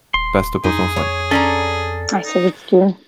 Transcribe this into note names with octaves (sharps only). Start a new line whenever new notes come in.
D#1 C6
F2 D#4 G#4
C#5
C#4 A4 D5 A#5
D#4